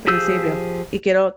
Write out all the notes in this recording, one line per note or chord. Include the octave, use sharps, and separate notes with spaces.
F3 G4 G#4 E6 G6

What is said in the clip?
principio. Y quiero,